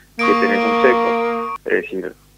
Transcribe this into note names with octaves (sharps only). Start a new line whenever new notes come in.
A#3 C#6 D#6 D7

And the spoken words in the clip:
que tenés un cepo. Es decir,